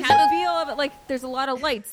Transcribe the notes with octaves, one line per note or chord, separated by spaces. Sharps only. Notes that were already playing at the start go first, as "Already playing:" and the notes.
G#5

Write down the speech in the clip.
Just the Kabu- feel of it, like there's a lot of lights.